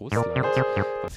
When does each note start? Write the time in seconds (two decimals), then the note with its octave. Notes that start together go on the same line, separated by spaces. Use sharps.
0.12 G#2
0.16 A#2 A#4 D5
0.36 C3
0.43 G#4 C5
0.56 C3
0.76 G2